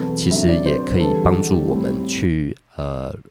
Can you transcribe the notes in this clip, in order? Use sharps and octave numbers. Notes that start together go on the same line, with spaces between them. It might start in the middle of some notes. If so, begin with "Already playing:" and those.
Already playing: E2 B2 F#3 C4 E4 A4 B4
F#2 D3 F#3 C4 E5
D5
C5
C5
B4
B4
E2 D3 G3 A4
F#4
G4
A2 G3 C4 E4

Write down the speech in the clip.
其实也可以帮助我们去呃